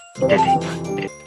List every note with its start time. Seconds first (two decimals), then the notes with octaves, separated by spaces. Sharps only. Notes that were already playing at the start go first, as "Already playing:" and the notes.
0.21 F2 C3 E3 C5
0.29 D5
0.37 A5
0.46 G5
0.54 F2 C3 E3
0.87 D3 G3